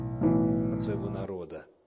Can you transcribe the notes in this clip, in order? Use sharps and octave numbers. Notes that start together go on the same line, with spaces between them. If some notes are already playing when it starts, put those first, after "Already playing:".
Already playing: B1 A2 E3
B1 A2 E3